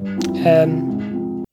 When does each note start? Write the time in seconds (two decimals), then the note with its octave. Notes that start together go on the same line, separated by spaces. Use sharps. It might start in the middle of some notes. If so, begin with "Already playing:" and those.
Already playing: G2
0.16 F3 C4 E4
0.40 C3
0.63 F3 C4 E4
0.87 G#2
1.10 F3 C4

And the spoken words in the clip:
ähm,